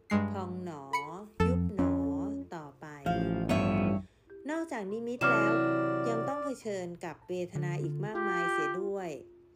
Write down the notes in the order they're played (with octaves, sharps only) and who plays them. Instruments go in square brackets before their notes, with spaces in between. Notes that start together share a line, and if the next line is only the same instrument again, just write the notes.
[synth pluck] G2 G#3 C7
B5 C#7
[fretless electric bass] F2 [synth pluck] A4 E7
[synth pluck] F2 [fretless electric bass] C#4
[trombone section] A1 [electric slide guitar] F3 [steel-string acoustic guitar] F5
[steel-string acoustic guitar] G2 C#5 E5 [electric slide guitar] F3 B3
[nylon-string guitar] C3 E3 F#3 [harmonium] D5 [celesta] D6 F6 E7
[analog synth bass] D3
[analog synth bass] F4 [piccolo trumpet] G4